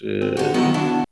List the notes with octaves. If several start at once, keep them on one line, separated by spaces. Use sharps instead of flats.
C4
D3 F#4 G4
D#3 F#3 B3 E4 D#5 F#5
D4 E4 F#4